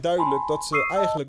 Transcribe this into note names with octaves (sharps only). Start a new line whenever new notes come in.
G#5 A5 B5 C6
C#6 D#6 E6 C7 D#7
D#5 A5 E6